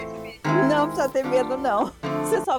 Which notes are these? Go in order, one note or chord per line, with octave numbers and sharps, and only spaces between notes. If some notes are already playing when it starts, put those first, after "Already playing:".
Already playing: A2 E3 A3 C4 F4
D#3 G#3 C4 E4
D#3 G3 B3 D4 F4
D3 F3 A3 C4